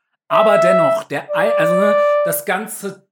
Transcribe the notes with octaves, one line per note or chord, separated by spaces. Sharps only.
E5
D5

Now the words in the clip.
aber dennoch, der, also ne, das ganze